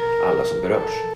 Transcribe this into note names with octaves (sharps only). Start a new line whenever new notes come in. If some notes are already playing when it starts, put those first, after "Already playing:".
Already playing: A#4
A4